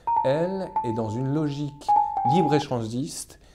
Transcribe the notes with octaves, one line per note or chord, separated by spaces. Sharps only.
A#5
A5
A5
G#5
A5
G5
G#5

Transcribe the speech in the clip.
elle, est dans une logique libre-échangiste